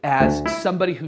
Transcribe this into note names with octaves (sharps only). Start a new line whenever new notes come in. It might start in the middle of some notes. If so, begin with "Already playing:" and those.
D2
E4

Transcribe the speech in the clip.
as somebody who